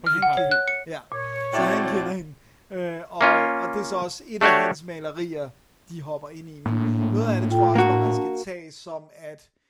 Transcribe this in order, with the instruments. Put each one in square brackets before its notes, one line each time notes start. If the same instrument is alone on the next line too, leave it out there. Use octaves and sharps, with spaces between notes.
[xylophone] F6
F#5
C#5
F#6
C#7
[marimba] A#2 [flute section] C#5
[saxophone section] A2 D5 [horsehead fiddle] C4 F#4 [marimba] E5 G5
[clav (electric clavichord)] A#3 C#4 F4
A3 D4 F#4 G4 C#5
[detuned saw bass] A2 [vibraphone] A#3 D4
[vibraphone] F4 A4 G5
[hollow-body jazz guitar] A#3 F#4 [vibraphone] D4 A5